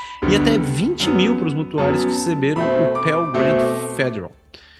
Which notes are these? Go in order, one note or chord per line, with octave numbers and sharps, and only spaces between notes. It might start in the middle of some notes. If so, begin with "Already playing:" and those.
Already playing: B5
D2 D3 G3 B3
F#2 F#3 B3
F#2 F#3 B3 A5
B2 A3 C4 B5
D6
B2 A3 C4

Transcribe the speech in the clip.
e até 20 mil para os mutuários que receberam o Pell Grant Federal.